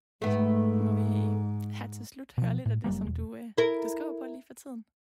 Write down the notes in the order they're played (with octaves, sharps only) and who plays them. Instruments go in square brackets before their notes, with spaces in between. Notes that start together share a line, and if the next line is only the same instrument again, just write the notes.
[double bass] G#2 [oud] A3 B3
[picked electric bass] B2 F3
A2
F#1 F#3 G3 A#3
E1
[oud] E4 A#4